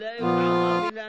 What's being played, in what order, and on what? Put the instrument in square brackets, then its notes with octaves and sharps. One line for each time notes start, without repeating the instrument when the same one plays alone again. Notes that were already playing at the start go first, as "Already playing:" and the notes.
[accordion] A#2 F3 B3 [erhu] F4